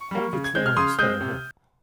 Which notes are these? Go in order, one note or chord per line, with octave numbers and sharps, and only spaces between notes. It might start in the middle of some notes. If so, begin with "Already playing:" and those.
Already playing: C#6
G3 A#3
C#3
G#6
G#3 C4 G6
F6
C#3 C6 D#6
G#3 C4 D#6 G6
C3